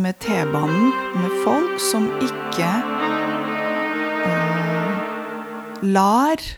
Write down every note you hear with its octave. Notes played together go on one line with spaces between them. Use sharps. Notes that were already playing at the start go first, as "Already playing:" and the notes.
G3 C4 A#4
C5
G4
D3 A3 C4
D#4
D#4
D#3 A3 D4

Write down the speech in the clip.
med T-banen, med folk som ikke øh, lar